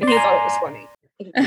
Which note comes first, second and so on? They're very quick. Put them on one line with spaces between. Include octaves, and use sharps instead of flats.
D5 C6 A#5 G#5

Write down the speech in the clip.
And he thought it was funny.